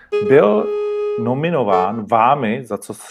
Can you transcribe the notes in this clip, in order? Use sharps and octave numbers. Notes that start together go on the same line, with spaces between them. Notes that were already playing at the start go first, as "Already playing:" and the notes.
G#4
G#4
A4
G#4
A4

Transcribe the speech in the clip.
byl nominován vámi, za co